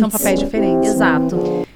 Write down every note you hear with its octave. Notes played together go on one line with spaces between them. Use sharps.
F3 G3 G#3 B3 C#4
C4 E4 G4
E3 C4
D3 F3 B3 D4 F4 G#4